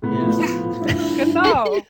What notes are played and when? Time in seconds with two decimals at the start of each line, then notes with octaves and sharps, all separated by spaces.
0.02 A2 B3
0.22 F3
0.42 A2
0.61 F3
0.81 G2 E4
1.00 D3
1.20 G2